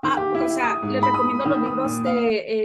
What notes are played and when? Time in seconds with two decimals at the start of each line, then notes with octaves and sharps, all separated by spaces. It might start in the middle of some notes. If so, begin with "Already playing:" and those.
0.03 D#3
0.17 G4
0.35 E4
0.63 D#6
0.82 G#2
1.03 B5
1.14 D#6
1.46 D#3
1.66 D#6
1.84 A#2
2.06 F5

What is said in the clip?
ah, o sea, les recomiendo los libros de